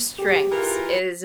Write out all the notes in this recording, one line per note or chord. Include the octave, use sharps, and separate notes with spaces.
G4 G#4
E3 F4 A#4